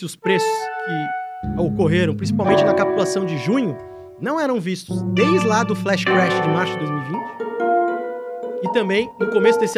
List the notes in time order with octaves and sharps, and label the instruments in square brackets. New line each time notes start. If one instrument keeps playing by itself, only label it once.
[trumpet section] A4
F#5
[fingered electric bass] C#2 G2
G#2
G#2 D3 G#3 A#3
[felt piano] E4 F#4 D5 G5
[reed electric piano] A2 F3 F#3
[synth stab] D5 A5
[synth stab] C4 [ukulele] F#4 B4 F#5 [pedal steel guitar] A4 D5
[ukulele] A#5
A#4
F4
B4
B4
A#5
A#4
A5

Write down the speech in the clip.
e os preços que ocorreram, principalmente na capitulação de junho, não eram vistos desde lá do flash crash de março de 2020 e também no começo desse